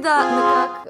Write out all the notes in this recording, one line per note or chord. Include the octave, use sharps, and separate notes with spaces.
C4 F4 G#4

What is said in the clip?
da nekako